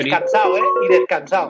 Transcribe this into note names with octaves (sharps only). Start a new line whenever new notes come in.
C5
A#4
F#4
C#6
B4
F#4